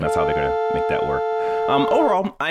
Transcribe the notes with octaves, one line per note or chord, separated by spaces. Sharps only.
A4 F5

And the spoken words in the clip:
that's how they're gonna make that work. Um, overall, I